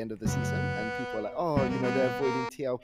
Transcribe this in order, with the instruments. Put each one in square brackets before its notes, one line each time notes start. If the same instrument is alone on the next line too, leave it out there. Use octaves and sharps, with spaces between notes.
[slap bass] F#2 C#3 F#3 A3 [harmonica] B3
[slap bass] B2 G3 C4 [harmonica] B3
[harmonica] A#3
G#3 B3
A#3